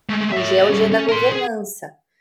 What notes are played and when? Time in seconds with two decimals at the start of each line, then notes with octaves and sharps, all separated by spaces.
0.09 G#3 A3
0.32 C#5 E5
0.70 G3 C#4
0.92 C#4
1.09 A#4 C6
1.32 G#4